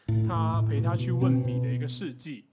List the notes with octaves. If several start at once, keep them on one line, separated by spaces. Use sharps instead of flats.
A2
A2
A2
B2
B2
B2 C4
B2